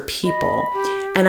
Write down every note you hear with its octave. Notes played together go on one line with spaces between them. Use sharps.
D#5 B5
G4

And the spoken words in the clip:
people. And